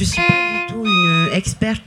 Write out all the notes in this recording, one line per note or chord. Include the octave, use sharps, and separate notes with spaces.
F4 D#7
D#6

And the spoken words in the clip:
ne suis pas du tout une experte